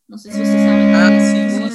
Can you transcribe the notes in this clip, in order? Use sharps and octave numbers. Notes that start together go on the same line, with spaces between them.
G#3 C#4